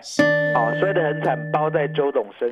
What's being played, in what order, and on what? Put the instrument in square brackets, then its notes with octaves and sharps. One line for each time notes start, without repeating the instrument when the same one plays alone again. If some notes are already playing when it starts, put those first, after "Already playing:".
[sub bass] D#3 [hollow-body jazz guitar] D4 [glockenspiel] A6